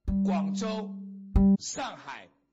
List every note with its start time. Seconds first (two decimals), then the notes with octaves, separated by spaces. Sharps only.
0.08 G3
1.36 G3